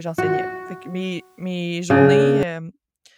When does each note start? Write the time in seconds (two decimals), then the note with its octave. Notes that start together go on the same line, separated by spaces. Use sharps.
0.18 F#4
1.90 C#3 D4